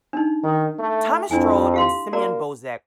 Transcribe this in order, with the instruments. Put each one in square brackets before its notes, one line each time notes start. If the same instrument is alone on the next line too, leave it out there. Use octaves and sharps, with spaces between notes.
[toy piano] D4 D#4
[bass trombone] D#3
A3
[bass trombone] F2 [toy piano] D4 E4 G#5
[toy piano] G4 F5 C6
[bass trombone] A#3 [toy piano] F#4 D5 A#5